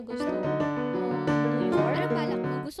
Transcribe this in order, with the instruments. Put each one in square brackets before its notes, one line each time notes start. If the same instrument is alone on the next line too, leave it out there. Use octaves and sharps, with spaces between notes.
[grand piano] B3
D4
F#3 D#4
D3 D#4
D3 D4
B3
F#3
D3
D3 D4
A#3
F#3
F4
D3 D#4
D3
A#3
F#3
D3